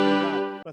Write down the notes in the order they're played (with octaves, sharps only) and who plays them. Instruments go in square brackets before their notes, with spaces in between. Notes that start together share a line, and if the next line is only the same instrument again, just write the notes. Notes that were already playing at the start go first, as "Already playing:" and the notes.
Already playing: [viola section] G3 D4 G4 B4